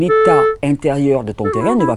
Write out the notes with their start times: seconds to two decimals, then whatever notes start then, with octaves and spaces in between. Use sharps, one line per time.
0.09 A4
1.44 A4
1.53 F#4
1.61 E4
1.69 F#4
1.79 E4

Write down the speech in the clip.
état intérieur de ton terrain ne va